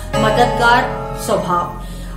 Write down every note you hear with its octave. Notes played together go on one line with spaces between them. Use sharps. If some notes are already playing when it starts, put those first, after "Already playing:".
C#3 A3 G#4 A4 C#5 D#5 B5